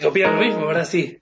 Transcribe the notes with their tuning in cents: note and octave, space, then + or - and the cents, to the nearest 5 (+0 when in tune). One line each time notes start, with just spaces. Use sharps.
G#3 +15 D#4 +0 A#4 +0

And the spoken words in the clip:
opinan lo mismo, ¿verdad? Sí,